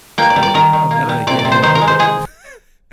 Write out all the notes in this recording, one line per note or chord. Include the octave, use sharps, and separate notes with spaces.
A#3 G5
D5
G3
D5
D#3 A#4
D#3
A#3
G3
C3 D5
D5
C3
C5
D#3 C5
A#4
G#3
C5
G#3 G#4